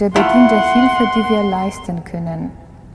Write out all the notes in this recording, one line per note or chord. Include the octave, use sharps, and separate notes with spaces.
A3 E4 F4 F#5 C6